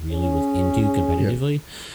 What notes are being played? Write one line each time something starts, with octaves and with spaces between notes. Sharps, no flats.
C#4 G#4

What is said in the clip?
really was into competitively,